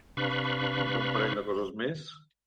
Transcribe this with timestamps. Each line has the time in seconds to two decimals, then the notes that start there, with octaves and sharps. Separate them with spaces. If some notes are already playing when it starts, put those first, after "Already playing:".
0.17 C3 D4 B4 F5 B5 C#6